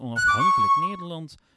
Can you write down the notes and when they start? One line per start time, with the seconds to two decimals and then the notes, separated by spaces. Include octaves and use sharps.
0.16 F#6
0.28 D6
0.39 C#6